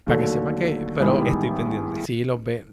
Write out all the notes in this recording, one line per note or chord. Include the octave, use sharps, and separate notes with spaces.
D#2 D3 F#3 A3
A1 G#2 D#3 G3 B3